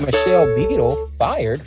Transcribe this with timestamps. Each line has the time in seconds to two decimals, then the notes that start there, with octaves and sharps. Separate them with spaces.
0.13 A4 C#5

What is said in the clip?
Michelle Beadle fired